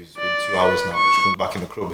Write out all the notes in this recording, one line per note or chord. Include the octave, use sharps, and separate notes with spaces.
D5
B4
C#6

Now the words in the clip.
It's been two hours now. She comes back in the club.